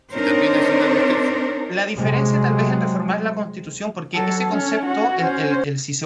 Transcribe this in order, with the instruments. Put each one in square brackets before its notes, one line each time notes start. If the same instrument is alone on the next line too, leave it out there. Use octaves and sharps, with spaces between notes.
[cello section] C4 D4 D#4 A#4 C5 C#5
[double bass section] C3 F#3 G#3
[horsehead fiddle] F#3 A4
C#4
F#4
C#4 C5